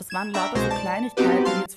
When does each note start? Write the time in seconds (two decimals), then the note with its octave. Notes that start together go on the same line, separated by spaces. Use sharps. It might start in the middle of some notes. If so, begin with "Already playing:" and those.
0.10 G#6 E7
0.34 D4 E5 G5 A#5 B5 C#6
0.55 C2 B2 G#3 C5 C#6 A#6
0.71 D5 A5
1.17 B3 C4 D#4 F#4 G4 B4
1.45 F#3 F5 A5 C6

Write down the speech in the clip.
das waren lauter so Kleinigkeiten, die jetzt